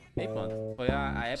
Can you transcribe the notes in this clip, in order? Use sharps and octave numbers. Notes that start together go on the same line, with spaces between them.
A2
C#2